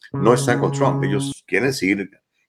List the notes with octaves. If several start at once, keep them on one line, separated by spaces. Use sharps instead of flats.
C#3
C#3
C#3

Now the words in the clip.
no están con Trump. Ellos quieren seguir